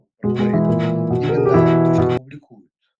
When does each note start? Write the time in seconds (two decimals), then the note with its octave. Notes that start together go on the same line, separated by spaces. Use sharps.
0.24 B2 G#3
0.39 G#3
0.53 E3 E4
0.68 A#2
1.10 B2
1.29 A#4
1.37 G#4
1.45 G4
1.54 B2 E3 E4
1.98 B2